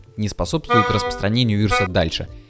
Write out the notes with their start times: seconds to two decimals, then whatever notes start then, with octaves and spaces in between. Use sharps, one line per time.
0.70 B3
1.71 B3